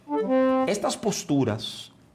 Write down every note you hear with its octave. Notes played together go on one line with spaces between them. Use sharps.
D4
A4
G3
C4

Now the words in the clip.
Estas posturas